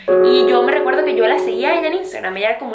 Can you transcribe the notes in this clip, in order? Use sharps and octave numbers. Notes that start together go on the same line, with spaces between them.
F#4 G#4 C#5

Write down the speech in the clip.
y yo me recuerdo que yo la seguía a ella en Instagram, ella era como